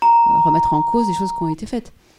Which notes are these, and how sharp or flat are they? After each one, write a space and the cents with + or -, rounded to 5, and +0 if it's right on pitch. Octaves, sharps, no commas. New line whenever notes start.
A#5 +0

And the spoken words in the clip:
remettre en cause des choses qui ont été faites.